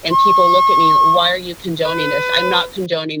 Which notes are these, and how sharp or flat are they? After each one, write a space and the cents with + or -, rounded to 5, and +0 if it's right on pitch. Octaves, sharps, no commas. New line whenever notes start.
C#6 -35
B4 +25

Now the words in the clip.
and people look at me, why are you condoning this? I'm not condoning